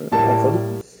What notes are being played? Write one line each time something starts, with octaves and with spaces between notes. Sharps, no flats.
A2 G3 A#3 A5